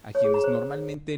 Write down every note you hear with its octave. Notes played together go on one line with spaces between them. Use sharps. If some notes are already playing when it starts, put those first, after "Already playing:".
C#5
G#4
A#5
C5